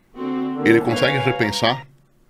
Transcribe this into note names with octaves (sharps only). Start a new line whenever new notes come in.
D3 C4 F#4
D3 A#3
B4 C#5 F5 G#5
A#5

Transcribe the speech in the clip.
ele consegue repensar